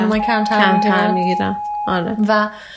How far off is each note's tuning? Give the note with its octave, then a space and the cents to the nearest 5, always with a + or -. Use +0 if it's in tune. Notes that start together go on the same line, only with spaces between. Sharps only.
G#5 +5